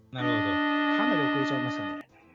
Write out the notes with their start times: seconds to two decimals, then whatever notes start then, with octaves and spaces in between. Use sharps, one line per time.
0.20 D4 D#5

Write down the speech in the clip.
なるほど。かなり遅れちゃいましたね。